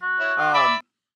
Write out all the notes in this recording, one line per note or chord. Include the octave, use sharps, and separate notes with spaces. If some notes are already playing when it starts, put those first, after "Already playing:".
F#4
E4 C#5
F5
D5 E5 B5 D6